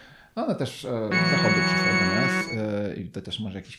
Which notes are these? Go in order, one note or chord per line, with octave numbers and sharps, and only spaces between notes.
E3 F#3 C#7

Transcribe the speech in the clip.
no ona też e, z zachodu przyszła do nas e, i to też może jakiś